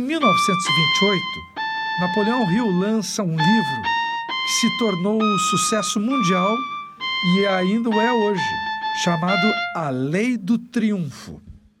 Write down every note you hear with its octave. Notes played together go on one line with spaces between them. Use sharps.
D6
C6
A5
A5
A#5
C6
D#6
D6
C6
A#5
A5
A5
F5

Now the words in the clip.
1928, Napoleão Hill lança um livro que se tornou sucesso mundial e ainda o é hoje, chamado A Lei do Triunfo.